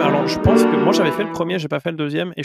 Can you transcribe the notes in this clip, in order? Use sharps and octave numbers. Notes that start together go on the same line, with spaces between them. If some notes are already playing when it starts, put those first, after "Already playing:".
Already playing: E3 G3 B3 D#4
D3 G3 A#3 D4 F#4
E3